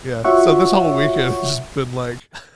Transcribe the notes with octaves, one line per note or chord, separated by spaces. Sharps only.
F4 F#4 C#5 E5 F#5 C#6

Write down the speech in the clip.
yeah. So this whole weekend has just been like